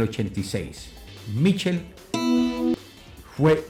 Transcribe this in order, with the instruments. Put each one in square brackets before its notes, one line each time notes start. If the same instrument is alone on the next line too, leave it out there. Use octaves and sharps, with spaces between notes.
[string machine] B3 [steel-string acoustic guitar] E4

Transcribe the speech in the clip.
86. Mitchell fue